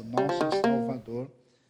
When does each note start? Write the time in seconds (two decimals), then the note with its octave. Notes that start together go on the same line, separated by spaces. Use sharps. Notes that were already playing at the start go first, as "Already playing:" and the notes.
0.17 G3
0.29 F3
0.41 D#3
0.52 G3
0.64 A#3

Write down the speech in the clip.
O nosso Salvador